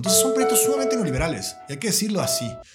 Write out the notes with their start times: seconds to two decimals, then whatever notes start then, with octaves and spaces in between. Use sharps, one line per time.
0.05 A4 E5
0.41 F#5
0.77 E5
2.19 E5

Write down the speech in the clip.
Entonces son proyectos sumamente neoliberales. Y hay que decirlo así.